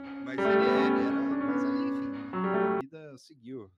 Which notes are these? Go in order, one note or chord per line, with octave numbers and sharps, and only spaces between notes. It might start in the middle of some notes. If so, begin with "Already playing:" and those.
Already playing: C#4
G3
A3
B3
C#4
B3
C#4
D4
C#4
B3
F#3
G3
A3